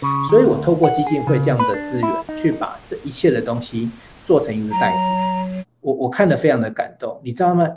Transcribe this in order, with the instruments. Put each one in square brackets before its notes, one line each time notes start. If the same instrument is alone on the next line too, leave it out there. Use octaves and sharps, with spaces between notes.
[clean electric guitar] C#3
D#3
D2
F#5
G#4
C#3
B4
D4
E4
D#4
D#4
[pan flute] F#3 [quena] A#5